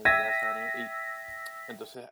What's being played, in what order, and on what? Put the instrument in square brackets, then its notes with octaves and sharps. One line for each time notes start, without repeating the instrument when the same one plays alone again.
[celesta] E5 G5 D#7 [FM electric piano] E6 A#6 B6 [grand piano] G#6